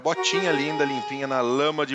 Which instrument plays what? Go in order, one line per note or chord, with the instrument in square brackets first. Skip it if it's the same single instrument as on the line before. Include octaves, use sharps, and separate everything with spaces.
[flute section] F#4 [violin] A#4
[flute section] G4
G#4
[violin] G#4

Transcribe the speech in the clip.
botinha linda limpinha na lama de